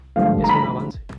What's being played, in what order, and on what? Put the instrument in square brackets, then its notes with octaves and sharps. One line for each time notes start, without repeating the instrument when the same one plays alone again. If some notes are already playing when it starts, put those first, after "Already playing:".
[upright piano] G#1 G2 D3 F3 A3 F5
A#5
B5